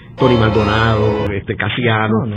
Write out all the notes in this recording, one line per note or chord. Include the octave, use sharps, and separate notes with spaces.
D#2 C#3 C#4 C5 A5 C6
A4 A#5 C6 D#6 F6
A2 C#4 B4